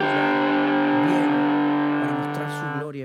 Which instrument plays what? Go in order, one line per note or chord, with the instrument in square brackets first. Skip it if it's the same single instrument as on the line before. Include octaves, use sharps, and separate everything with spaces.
[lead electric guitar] D3 G4